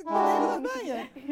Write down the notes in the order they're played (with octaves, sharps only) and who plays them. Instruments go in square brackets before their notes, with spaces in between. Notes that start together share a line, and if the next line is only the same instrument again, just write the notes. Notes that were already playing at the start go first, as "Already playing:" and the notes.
[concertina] E4
G#3
G4
F#4
D4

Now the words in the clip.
Ik ben de hele dag bij je.